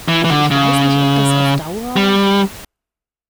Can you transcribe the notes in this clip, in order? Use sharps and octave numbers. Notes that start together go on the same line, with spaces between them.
E3
E3
D3
C#3
G3